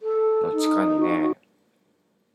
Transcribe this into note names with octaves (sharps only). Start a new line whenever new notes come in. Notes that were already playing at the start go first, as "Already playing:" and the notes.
A4
D#4
F#4